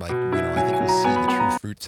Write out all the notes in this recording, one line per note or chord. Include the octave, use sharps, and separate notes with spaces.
B2
E4
F#3 G#5
G#5
F#3
A#5
B3 G#5
B5
B3 B5
A#5